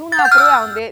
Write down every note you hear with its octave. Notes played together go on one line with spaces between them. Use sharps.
A6
F#5
G6
F6
E6